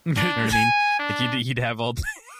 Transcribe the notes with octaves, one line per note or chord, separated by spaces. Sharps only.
D4
G#5
D4